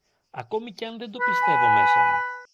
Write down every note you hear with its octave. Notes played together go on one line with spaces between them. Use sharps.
B4
G#5